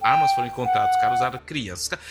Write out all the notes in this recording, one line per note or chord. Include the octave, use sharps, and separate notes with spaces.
G5
F#5